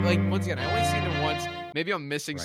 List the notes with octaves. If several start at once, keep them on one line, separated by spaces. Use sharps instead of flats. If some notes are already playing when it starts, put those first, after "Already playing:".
Already playing: G2 F3
F2 D3 F3 F4
F4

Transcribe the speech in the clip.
Like once again, I only seen it once. Maybe I'm missing Right.